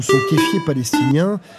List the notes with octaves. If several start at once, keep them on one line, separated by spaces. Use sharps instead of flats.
G4
E4
D4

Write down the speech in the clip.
son kéfier palestinien.